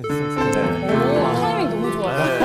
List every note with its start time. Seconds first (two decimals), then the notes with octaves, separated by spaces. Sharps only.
0.10 D3
0.36 C4 A4 C5
0.62 E2
0.89 C3 A3
1.16 E3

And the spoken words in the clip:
됐으면 좋겠네요. 네. 오 타이밍 너무 좋아요.